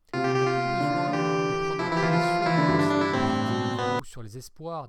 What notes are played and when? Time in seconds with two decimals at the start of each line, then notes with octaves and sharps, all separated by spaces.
0.13 C3 F4
0.24 G4
0.35 G4
0.47 F4
0.80 D3
1.08 D3
1.13 E3 G4
1.79 F3 E4
1.91 E3 E4
1.97 G4
2.02 E3 F4
2.13 F3 F4
2.42 F4
2.46 E3 E4
2.57 D3
2.68 G2
2.79 D4
2.91 D4
3.01 E4
3.13 A2 C4
3.46 B2
3.79 B3